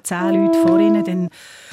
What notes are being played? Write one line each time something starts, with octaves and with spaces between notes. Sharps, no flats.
E4